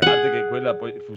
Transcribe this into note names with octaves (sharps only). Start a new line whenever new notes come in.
G#4 F#5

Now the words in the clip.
a parte che quella poi fu